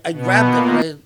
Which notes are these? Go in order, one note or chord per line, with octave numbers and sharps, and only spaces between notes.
B2 B3
A#2 A#3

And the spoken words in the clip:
I grabbed it and i